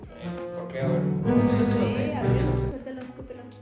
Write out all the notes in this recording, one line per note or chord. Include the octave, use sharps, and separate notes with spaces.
F3
B2 D3 E3 F#3
A1 G#2 G3 G#3 A#3 B3
B1 B2 D3 G3